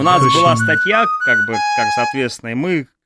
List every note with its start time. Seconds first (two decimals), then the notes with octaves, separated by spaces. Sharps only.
0.04 C#6
0.59 F#6
0.92 D#6
1.20 F#6
1.52 G#5